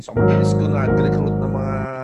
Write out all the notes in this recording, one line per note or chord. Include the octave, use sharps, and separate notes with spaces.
G#1 G#2 F#3 A#4
G#1 G#2 F#3 A#4